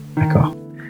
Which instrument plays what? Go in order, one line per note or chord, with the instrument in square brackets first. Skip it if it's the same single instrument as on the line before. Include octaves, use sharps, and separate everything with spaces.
[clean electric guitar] D#3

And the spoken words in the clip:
D'accord?